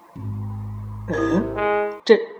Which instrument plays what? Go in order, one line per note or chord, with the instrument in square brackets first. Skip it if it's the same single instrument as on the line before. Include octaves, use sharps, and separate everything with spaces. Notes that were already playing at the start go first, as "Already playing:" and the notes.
[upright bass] G#1
[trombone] C3 [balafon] E4 A#4
[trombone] G#3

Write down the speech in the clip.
嗯，